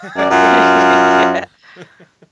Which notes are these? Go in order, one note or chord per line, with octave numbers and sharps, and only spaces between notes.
F#2 D5
F#2 F4